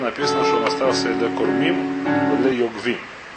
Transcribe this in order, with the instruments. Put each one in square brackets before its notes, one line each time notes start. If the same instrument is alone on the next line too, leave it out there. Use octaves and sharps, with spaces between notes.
[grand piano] D3 F#3 C#4 F#4 [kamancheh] A4
[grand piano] D3 F#3 C#4 F#4
D3 F#3 C#4 F#4
[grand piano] D3 F#3 C#4 F#4 [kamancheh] D4